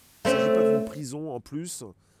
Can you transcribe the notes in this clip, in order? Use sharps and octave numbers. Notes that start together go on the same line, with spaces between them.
A3 C4 C#4